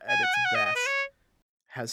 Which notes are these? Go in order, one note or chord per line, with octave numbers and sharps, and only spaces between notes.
G#5
F#5
G#5
F#5
D#5
D#5
B4
C#5